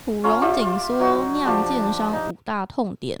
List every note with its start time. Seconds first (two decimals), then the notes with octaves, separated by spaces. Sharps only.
0.24 C#4 F4 A#5
0.41 F4 G4 D5 E5
1.00 F#3 D#4 F#4
1.45 F3 D4 G4 A5
2.13 D#4